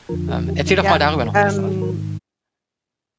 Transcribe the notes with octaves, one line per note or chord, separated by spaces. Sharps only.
F2 D3 F3 A#4
G#4
G4
D#4
G#4
G#2 D#3 A#4
G#4
G4
G#4
A#4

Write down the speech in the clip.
Ähm, erzähl doch ja, mal darüber noch ein bisschen was.